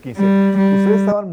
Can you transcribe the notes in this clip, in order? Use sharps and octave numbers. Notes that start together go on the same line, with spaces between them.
G3
G3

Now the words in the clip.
15, ustedes estaban